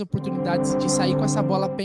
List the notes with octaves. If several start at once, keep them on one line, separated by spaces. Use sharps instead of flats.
D3 G3 C4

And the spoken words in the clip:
oportunidades de sair com essa bola pé